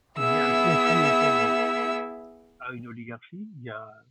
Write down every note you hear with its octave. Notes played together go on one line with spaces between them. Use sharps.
B3 E4 G#4 E5 E6